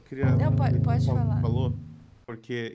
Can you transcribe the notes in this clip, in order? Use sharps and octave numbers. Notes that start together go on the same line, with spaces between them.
D#2 G#2 C3